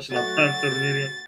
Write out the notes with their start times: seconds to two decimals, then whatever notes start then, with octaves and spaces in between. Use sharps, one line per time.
0.11 F#3 A3 F#4 A6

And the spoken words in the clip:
Ще направим турнири.